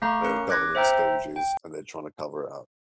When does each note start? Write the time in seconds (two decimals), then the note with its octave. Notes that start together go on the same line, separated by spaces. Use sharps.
0.02 A3 F5 A#5 C#6
0.24 C#4 A#4 C#7
0.49 D6 F#6 G#6 A#6
0.75 C5 E5 G5 A#5
1.36 G5